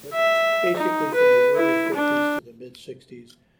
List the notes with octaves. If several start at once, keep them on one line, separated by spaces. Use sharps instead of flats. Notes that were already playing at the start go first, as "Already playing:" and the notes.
E5
D#4
B4
E4
D4